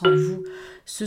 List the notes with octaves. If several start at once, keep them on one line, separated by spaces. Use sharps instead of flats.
F#4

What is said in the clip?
en vous. Ce